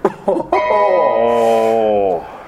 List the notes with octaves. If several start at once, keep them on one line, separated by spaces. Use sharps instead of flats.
D#5 B5 C7 C#7